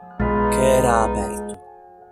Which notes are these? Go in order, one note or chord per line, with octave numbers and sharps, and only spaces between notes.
B1 B2 G#3 B3 D#4 F4 B4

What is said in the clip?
che era aperto